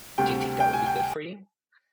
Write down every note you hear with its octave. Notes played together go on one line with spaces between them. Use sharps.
D2 C3 G3 G5
G5
G#5
G5